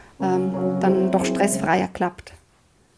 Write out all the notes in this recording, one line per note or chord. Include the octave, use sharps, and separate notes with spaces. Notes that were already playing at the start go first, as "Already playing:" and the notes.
C#3 F#3 C#4 F#4
C#3 F#3 C#4 F#4
F#3 C4 E4 G#4
F#3 C4 E4 G#4
C#3 G#3 C4